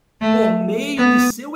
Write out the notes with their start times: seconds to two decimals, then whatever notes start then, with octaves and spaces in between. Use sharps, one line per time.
0.21 A3
0.97 B3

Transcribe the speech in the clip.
por meio de seu